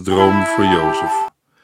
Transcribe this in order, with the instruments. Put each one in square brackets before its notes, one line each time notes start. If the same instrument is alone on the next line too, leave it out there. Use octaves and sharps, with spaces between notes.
[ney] G5
[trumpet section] E4 [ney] A5
[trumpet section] E4 G4
[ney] A5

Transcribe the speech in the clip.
droom voor Jozef.